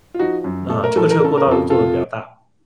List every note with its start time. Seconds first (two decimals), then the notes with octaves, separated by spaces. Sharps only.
0.14 F4
0.19 F3 D#4 F#4
0.44 F#2
0.69 A3 A4
0.84 A#4
0.95 A2 A4
1.10 A#4
1.20 C#3 A4
1.37 A#4
1.45 F2
1.51 F4 A4
1.70 C3 F4 A4